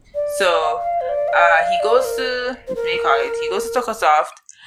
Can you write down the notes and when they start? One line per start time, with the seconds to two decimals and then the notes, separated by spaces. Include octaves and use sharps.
0.15 D5
0.62 F5
0.81 F5
1.01 C5
1.09 D5
1.28 F5
1.33 D5
1.56 F5
1.80 D5
1.98 C5
2.05 A#4
2.67 C5
2.75 A#4